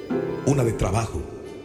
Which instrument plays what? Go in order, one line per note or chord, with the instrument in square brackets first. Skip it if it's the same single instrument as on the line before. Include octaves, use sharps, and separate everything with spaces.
[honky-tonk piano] C3 E3 C4 F4